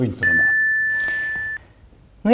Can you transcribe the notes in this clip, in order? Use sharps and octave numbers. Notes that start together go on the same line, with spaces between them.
A6